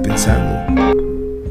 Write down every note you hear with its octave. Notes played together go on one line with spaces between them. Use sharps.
D#3 G#3 C4 A4 F5
G3 G#3 A#3 C4 G4 A#4 C#5